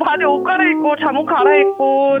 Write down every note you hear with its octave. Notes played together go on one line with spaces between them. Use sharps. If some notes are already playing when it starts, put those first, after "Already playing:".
A2 A3 C4 F#4
D#4
A2 A3 C4 D#4
G4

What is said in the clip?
바지 옷 갈아입고, 잠옷 갈아입고,